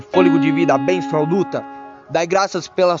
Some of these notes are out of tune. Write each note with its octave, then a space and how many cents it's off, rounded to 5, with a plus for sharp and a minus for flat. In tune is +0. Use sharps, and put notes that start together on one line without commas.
C#4 -10